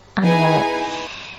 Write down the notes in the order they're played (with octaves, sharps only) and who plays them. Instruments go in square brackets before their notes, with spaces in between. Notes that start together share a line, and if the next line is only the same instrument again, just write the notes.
[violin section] B3 D#4 E4 G#4 B4 G#5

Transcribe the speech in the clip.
あの、